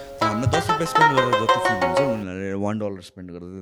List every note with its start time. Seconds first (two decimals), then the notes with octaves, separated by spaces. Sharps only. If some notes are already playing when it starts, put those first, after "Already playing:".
Already playing: C#3
0.21 G#3 E4
0.53 G#3 G4
0.69 A4
0.86 C4
0.95 A4
1.01 A#4
1.17 G#3 C5
1.33 C5
1.49 F#3 C5
1.65 F#4
1.81 F#3 C#4
1.97 C#4